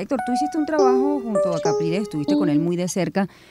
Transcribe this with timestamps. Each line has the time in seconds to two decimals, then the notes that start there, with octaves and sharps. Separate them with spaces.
0.19 F#5
0.79 G4
1.35 D5
1.65 G#4
2.28 D4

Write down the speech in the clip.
Héctor, tú hiciste un trabajo junto a Capriles, estuviste con él muy de cerca